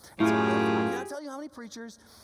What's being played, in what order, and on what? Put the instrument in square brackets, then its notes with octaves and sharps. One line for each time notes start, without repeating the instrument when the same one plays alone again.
[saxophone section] F#2 F4 [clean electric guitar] A2 [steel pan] E4 [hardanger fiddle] G4 G#4